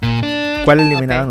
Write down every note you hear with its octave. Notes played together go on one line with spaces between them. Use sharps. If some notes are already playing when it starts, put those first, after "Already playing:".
A#2
D4
A5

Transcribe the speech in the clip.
¿Cuál eliminaban Ok.